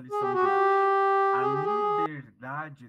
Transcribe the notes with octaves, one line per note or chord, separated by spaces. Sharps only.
G#4
G4
F#4
G4
G#4
G4
G#4